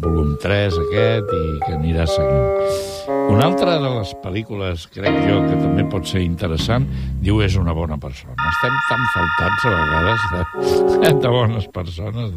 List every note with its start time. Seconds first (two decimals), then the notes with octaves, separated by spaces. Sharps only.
0.03 A4
0.72 G#4
0.97 B4
1.29 A#4
1.62 G5
2.07 G3
3.08 C#3
5.06 D#2 C#4 D#4 F4 A#4 D#5
6.59 C2 E3
8.38 A#5 D#6 F6 A6
10.56 C#3 G3 F#4 G#4